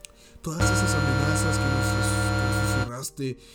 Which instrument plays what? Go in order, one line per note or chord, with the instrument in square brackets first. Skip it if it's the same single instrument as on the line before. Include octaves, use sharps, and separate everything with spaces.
[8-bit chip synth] C2 G#2 F6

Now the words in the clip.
Todas esas amenazas que nos, que nos susurraste